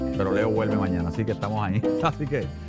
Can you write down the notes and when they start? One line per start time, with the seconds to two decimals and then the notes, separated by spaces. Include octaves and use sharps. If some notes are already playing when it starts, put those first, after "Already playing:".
Already playing: C4 E4
0.30 B3 D#4
0.68 A3 C4
1.83 B3 D#4